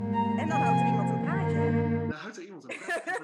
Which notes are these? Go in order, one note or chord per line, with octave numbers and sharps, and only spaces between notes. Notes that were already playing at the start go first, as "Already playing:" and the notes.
Already playing: G#2 G3 A#3
A#5
C3 F3 A#3 G#5
G2 D#3 A#3